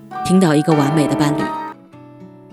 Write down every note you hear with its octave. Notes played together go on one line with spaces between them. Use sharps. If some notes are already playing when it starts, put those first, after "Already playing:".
F#4 G5 D6
G3 A3 D4 D#4 G4 A4
D#5 G5 A#5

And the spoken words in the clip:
听到一个完美的伴侣。